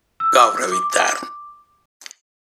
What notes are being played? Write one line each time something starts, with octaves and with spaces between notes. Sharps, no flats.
E6
D6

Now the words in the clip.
கௌரவித்தார்.